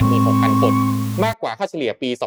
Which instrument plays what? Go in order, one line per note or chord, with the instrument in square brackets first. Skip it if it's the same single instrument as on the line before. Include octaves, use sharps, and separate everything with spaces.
[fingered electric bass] A2 G#3 [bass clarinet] C4 [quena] C#6